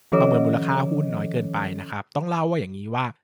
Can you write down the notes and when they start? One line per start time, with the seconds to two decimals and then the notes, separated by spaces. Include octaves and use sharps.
0.12 D#3 F3 C#4 A4 C#5 D#5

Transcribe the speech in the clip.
ประเมินมูลค่าหุ้นน้อยเกินไปนะครับ ต้องเล่าว่าอย่างนี้ว่า